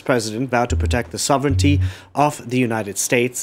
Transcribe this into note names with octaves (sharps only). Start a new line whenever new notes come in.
E2
F#2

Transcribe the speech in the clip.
president vowed to protect the sovereignty of the United States.